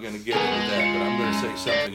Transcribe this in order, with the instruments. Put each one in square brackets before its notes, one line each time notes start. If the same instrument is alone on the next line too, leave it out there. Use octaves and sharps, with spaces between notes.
[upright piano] B2 G#4 [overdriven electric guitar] A#3 B3
[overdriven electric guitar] G#3
[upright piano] F4 C#7
F#2
[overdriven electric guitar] A4 D5 [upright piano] A#6 C7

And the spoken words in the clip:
going to get into that, but I'm going to say something